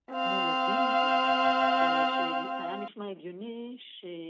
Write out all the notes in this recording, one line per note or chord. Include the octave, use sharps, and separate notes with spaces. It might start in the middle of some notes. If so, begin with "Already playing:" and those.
C4 F5